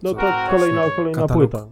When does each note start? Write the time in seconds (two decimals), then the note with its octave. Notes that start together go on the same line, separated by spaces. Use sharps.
0.15 C4 F#4 A#4
0.46 C#5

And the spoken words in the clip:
No co to miałeś, kolejna- wiem, kolejna katalog, płyta.